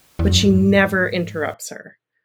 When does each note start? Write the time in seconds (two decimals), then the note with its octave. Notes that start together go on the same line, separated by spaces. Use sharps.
0.19 E2
0.30 F#2
0.42 G#2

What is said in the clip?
but she never interrupts her.